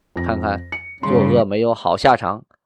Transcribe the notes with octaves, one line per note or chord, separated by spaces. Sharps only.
F2 A#6
C#7
G2 C#3 C6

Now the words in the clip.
看看作恶没有好下场，